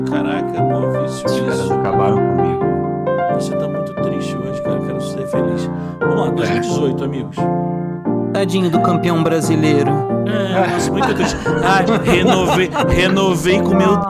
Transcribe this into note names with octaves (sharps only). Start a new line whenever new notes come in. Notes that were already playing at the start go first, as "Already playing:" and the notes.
Already playing: C2 C3 G3
D4
F4
C2 C3 G3 F5
D5
C5
D5
C2 C3 G3 C5
A#4
G4
C2 C3 G3 G4
F4
G4
F2 D3 G3 F4
F4
C5
F5
F2 D3 G3 D5
D5
D5
F2 D3 G3 D5
F2 D3 G3 D5
F2 D3 F3 C5
F2 D3 F3 A#4
F4
F4
F2 D3 F3
F2 D3 F3 F4
A#1 A#2 G3 D4
A#1 A#2 G3 F5
A#1 A#2 G3
F4
G4
A#1 A#2 G3 D5
D5
F4
F1 F2 D3 G4
F1 F2 D3 A#4
C5
F1 F2 D3 A#4
F1 F2 D3 C5
F1 F2 F3 D5
D5